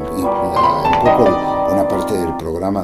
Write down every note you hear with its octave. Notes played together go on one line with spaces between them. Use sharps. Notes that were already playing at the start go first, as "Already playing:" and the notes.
Already playing: B3 E4 A4 C#5
A#2 G3 A#3
C6
B5
A5
D#3 G3 C4 D#5
D5
C4 F4 A#4